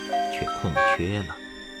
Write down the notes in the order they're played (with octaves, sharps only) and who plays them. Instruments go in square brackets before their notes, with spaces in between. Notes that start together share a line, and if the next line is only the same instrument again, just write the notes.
[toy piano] C#5 F5
E6
[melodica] C#5 G5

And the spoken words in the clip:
却空缺了，